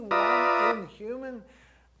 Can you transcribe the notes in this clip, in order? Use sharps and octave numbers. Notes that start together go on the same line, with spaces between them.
F4 B4 D5 E5 A#5 D#6